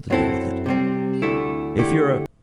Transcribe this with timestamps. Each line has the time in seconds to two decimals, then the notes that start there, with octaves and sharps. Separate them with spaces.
0.10 F#2 F#3 C4 E4 A4
0.66 C3 G3 C4
1.22 D2 D3 A3 E4
1.79 D3 A3 E4 G4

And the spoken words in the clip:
to deal with it. If you're a